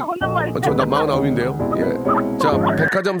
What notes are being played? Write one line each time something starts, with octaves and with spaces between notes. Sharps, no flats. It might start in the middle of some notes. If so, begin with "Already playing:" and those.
A#1 A#2 F3 A3 D#5
D2 C3 D#3 G#3 B4
C5
D5
D2 C3 D#3 G#3 C#5
C2 B2 G#3 C4 E4 D5
D#5
B4
C5
C2 B2 G#3 C4 E4 C#5
G#1 G#2 F3 G#3 C#4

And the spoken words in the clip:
혼잣말이. 어, 저, 나, 49인데요? 예. 자, 백화점